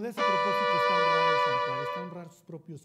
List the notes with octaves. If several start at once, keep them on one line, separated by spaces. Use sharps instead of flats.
B4 D5